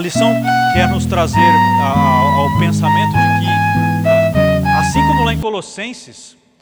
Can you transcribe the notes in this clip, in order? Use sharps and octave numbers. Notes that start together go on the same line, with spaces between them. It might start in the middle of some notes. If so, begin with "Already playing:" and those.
B2 A#3 C#4 E5
F#5
E2 B2 G#3 B3
G#2 F#3 B3 A#5
F#2 D#3 G#3 B3 B5
G#2 D#3 G#3
A#5
G#2 E3 B3 G#5
G#5
G#2 E3 B3
E5
E2 C#3 F#3 C#4 D#5
G#5
D#2 D#3 G#3 C#4 A#5